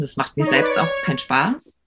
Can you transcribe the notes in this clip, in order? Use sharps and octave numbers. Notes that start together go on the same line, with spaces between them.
D#4
C#5
B4
D5
C#5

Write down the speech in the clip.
Das macht mir selbst auch keinen Spaß.